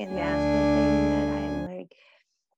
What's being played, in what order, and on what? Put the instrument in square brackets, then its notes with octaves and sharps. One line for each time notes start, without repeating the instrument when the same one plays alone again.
[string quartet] D2 D4 G#5